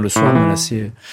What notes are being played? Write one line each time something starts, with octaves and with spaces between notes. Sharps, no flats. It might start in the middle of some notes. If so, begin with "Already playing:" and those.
A2
C3
E3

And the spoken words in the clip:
le soir menacer,